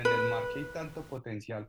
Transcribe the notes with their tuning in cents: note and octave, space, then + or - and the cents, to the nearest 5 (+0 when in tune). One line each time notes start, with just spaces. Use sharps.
B4 -10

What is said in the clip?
en el mar que hay tanto potencial